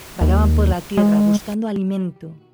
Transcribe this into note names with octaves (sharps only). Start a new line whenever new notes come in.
D#2
G#3